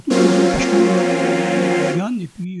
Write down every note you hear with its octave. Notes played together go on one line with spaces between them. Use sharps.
F#3 A#3 C4 C#4 F4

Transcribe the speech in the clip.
toute la zone Pashtun euh, afghane et puis